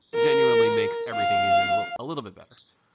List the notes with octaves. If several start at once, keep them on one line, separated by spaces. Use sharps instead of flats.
A#4
F5